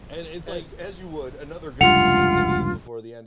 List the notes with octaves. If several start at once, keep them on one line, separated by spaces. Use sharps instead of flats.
F1 C#2 G2 F4 F#5 C#7 F7